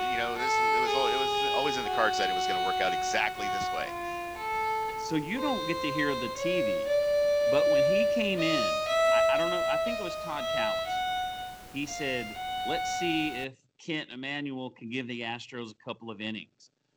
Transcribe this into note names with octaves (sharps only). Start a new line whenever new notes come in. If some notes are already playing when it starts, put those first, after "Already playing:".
Already playing: F#4
A4
G#4
F#4
F#4
F4
A4
C5
C#5
D5
D#5
E5
E5
D#5
E5
F#5
F5
F#5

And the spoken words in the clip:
You know, this it was all it was always in the cards that it was going to work out exactly this way. So you don't get to hear the TV, but when he came in, I, I don't know. I think it was Todd Kalas. He said, "Let's see if Kent Emanuel can give the Astros a couple of innings."